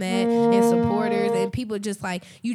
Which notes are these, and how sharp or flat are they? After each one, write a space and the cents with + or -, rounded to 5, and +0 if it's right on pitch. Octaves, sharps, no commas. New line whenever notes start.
A#3 +0